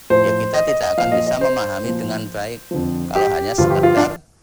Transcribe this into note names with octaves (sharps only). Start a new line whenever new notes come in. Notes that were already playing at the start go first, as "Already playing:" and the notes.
A2 F3 C5
D#5
D#5
D#5
A#2 F3 F5
D#5
D#5
C5
A#2
F3
F2 D3 F3
G4
G2 D3 F3 F4
G4
F4
D4